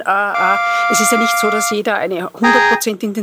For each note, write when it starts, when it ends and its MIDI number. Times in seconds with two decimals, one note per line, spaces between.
0.34 1.71 77
0.34 1.71 86
2.44 2.74 68
2.44 2.74 79
2.44 2.74 82
2.44 2.74 87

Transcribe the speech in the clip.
Äh, äh, es ist ja nicht so, dass jeder eine 100%